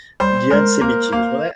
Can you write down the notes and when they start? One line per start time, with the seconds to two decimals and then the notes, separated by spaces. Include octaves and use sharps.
0.20 G3 C5
0.50 G#3 A#4
0.81 A#3 A#4
1.12 A#3 F5